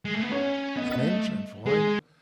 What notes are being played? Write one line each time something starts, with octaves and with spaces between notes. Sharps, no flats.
G#3
A3
B3
C#4 C#5
B3 D#5
A3 D#5
G#3 G#4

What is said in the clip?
Ein Mensch, ein Freund,